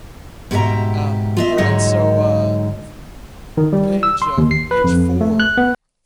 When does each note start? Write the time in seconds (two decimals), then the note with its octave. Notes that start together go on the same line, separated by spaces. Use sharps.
0.51 G#2 B2 G4 G#4 E5 A#5
1.37 F4 D#5 E5
1.58 G#2 D3 F#3 D#4 C#5 D#5
3.57 D#3
3.73 G3
4.03 E6
4.22 C6
4.38 D#2
4.51 C7
4.71 B4
4.84 F2
5.21 A3
5.40 F#6
5.57 B3